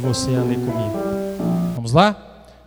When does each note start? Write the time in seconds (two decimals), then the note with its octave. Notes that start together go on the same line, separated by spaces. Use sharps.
0.04 C4
0.37 B2
0.69 E4
0.94 G3
1.39 A#1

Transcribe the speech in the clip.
você a ler comigo. Vamos lá?